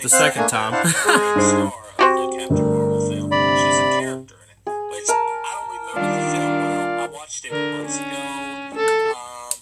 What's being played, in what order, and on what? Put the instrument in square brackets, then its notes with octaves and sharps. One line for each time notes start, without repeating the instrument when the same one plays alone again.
[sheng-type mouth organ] C4 C5 F5 F#6
A3 A#3 D4 G#5
B4 G5
D4 E4 C5 F5 F#5 A5
[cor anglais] G#3 [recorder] G#4
[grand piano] G2 [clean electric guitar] D4 D#4 C5
[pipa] C4 F#4 G4
[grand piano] G1 G2 A3 [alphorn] A#4
[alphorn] C3 [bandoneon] D5 B5
[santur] G#4
A#4 G#5 A5
[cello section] D#3 G3 D4 [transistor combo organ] F4 D5 F5
[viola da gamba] D3 A#4
C#4
A4